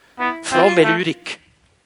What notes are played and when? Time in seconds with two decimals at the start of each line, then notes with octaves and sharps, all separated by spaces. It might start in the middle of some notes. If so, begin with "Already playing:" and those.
0.19 B3 E4
0.51 C4 F4
0.84 A3